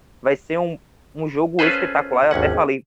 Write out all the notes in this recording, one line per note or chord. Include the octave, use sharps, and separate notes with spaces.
C#4 F4 G#4 A4 B4 C5
G#1 D#2 C#4 F#5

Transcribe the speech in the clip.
vai ser um, um jogo espetacular. Eu até falei